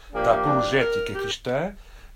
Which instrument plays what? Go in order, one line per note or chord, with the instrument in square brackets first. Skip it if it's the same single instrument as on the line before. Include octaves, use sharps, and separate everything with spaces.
[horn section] F3 A#3 G4 [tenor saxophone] D4
[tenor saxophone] D4
A#4
G4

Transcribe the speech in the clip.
da apologética cristã,